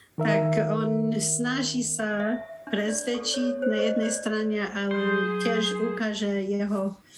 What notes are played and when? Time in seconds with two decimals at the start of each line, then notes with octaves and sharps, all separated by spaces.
0.18 D#3 A#4 E5
2.20 E5
2.67 D4
2.88 D5
3.14 A4
3.34 C#5
3.62 C5
3.79 D#5
4.03 D5
4.91 F#3 G#4 C5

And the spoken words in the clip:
tak on snaží sa presvedčiť na jednej strane, ale tiež ukáže jeho